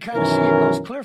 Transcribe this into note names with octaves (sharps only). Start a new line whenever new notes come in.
F#2 B2 D#3 E3 C#4 A#4